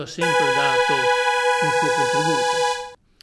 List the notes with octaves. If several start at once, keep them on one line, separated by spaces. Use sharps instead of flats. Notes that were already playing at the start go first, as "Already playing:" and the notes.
B4 G#5